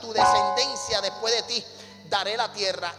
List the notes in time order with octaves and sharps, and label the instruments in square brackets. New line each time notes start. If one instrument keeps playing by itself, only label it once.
[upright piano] C#5 F#5 G#5 B5 C6 F#6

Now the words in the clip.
tu descendencia después de ti. Daré la tierra.